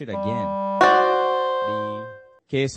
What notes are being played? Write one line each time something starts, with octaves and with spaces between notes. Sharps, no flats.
G3
F#4 C5 D5